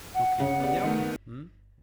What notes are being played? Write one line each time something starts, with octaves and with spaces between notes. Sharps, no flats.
F#5
C#3
B3 G4 D5
D#3 A3 B3